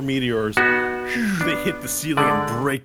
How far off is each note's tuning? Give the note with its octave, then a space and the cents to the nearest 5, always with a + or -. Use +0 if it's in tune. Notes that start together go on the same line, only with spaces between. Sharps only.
B3 -25 D#4 -10 F#4 +0
B3 -10 D4 +0
D3 +0 G#3 +10 D5 +0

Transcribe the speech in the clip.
meteors, they hit the ceiling and break